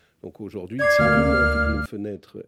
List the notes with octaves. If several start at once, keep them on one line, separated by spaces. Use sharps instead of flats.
D5 D6 G#6 C7
D2 A#3 F6